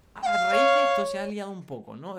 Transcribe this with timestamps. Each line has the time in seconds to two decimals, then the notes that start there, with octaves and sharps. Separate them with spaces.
0.23 G5
0.26 F5
0.51 C#5